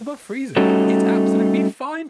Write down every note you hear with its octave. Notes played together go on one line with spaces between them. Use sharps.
G3 A3 C#4 D#4 F#4 A4